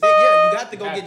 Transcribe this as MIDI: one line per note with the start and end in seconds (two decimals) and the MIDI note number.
0.03 0.56 75